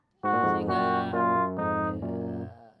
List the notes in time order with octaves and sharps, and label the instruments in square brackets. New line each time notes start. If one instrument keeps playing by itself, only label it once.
[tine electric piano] G#2 [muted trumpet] F#4
[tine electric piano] A#2
F2 G#2
[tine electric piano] F#2 A#2 [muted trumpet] F#4
[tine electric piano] F#2 A#2 [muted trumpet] F4
[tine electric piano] F#2
[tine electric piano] F2 G#2 [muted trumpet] D#4
[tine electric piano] F#2 A#2